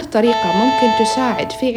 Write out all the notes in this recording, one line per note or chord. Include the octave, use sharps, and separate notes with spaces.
A4 E5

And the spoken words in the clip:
طريقة ممكن تساعد في